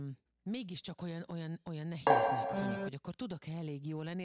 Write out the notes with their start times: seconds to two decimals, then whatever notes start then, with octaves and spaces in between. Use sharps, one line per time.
2.07 C#5 G5
2.51 G3